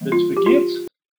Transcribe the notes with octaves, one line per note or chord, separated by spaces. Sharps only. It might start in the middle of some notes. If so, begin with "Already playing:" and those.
Already playing: E3 G3 A#3
F4
G4
F4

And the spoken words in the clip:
Dat is verkeerd.